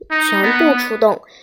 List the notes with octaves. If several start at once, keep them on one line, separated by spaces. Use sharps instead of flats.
D#4
B3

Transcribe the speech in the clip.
全部出动，